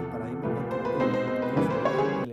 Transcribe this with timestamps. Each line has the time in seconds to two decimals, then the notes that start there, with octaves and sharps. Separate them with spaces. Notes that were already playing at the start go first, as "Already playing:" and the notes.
Already playing: E2 C3 F3 A4
0.43 C2 A#2 F3 A3 B4
0.71 C5
0.85 B4
1.00 B2 G#3 C4 D#4 C5
1.14 C5
1.28 C5
1.42 B4
1.56 D2 C#3 E3 G3 A#3 B4
1.70 C5
1.85 C#5
1.93 G4
1.98 G#4